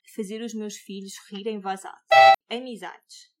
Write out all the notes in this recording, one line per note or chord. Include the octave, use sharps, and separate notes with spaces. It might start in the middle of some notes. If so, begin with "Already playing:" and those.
E5 G5